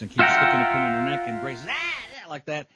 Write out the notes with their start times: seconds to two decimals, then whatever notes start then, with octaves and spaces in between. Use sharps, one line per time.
0.19 F4 E5 F#5 G5 A#5